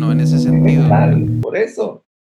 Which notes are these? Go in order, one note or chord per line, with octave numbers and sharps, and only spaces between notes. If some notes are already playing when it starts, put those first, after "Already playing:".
Already playing: D#3
B3
D#3
A#2
A#2